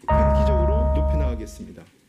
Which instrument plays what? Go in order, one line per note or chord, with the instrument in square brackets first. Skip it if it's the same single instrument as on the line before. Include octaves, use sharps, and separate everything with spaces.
[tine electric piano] G1 C#2 D#5 A#5